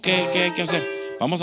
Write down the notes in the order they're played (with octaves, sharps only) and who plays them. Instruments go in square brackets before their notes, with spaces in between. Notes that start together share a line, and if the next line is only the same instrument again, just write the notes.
[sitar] C3 E3
D#4 A4
E4 G4 C#5